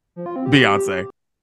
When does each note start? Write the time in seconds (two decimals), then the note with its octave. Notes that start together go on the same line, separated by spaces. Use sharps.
0.16 F3
0.26 F4
0.36 C4
0.46 G4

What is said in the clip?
Beyonce.